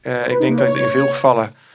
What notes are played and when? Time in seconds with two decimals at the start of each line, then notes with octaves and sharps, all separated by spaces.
0.22 C5
0.31 B4
0.40 D#4
0.49 A#3
0.58 C#5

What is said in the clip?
Uh, ik denk dat in veel gevallen